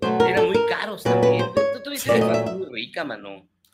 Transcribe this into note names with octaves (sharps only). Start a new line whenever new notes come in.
B2 F#3 A3 C5
A#4
A4
A#4
A#2 F#3 B3 B4
B4
C5
C#5
A#2 F#3 A3 D5
D#5
E5
E5